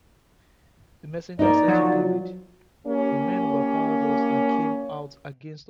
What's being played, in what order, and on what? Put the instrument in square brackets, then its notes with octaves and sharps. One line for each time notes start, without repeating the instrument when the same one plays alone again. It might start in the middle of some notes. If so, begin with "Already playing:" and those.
[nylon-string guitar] A#3 D#4 [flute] D5
[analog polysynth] F3 F#3
[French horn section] A#3 C#4 G4